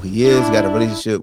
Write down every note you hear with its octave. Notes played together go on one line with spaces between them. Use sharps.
D4 E4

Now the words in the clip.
he is, got a relationship